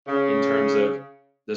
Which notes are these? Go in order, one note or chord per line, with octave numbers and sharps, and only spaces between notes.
C#3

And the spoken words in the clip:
in terms of the